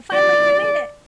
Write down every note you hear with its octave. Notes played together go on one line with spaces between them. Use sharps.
D5